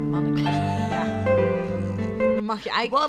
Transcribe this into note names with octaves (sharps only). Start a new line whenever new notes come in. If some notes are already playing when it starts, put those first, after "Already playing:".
Already playing: D3 A3
D4
G2 F5 A5
A3
E5 G5
G2
C5
F3 G4 B4
G2
A3
C5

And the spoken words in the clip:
Manneke was, ja, dan mag je eigenlijk...